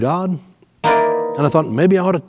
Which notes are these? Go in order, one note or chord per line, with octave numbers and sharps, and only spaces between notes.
A#3 D#4 E4 A#4 B4 D5